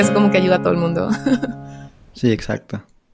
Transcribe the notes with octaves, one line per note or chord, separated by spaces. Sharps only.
C#3 G#3 C5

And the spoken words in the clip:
eso como que ayuda a todo el mundo. Sí, exacto.